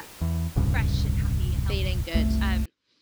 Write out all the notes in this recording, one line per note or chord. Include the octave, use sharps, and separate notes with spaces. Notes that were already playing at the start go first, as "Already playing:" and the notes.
E2
D#1 C2 G2 C#3
F#1 C2 A3